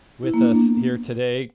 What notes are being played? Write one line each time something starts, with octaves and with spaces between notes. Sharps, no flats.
E4
A#3
D4
B3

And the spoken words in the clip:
with us here today.